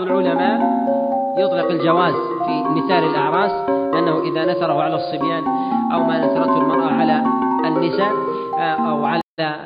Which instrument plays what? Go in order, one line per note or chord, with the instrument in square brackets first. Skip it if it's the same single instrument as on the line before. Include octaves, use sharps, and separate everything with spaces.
[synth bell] C4 [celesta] C#5
[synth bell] C#4
[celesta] G#5
[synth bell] A#3
[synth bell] C4 [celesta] F5
[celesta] C#5
G5
C#5
[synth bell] E4 [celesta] C5
[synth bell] F4
[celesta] C6
[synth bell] G4
[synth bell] F4 [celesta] A#4
[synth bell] E4
[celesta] F5
[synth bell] C4
[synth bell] C#4 [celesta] C#6
[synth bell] C#4
[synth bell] G#4 [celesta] A#5
[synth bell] F4
[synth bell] G4 [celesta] A#5
[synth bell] G4
[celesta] F5
[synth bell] C#4 [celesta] C#5
[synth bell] E4 [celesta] C6
[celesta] F4
C#5
F5
C5
[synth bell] C#4 [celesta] C#6
[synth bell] C4 [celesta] G5
[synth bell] A#3 [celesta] G#5
[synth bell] C4 [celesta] E5
[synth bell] C#4 [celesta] C#5
[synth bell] C4
[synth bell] C4 [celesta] C6
[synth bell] C#4
[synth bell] C#4 [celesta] C5
[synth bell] A#3
[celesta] G5
[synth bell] A#3
[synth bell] C4 [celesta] C#6
[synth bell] C4
[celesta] A#5
[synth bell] E4
[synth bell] G4 [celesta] C5
[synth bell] G#4
[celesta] C6
[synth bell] G4
[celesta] A#4
G5
[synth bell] A#3 [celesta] C6
[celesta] G#5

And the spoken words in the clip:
العلماء يطلق الجواز في مثال الأعراس أنه إذا نثره على الصبيان أو ما نثرته المرأة على النساء أو على